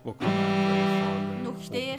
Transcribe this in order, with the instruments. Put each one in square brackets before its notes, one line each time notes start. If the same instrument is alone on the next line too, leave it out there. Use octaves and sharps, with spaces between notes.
[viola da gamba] E3 G3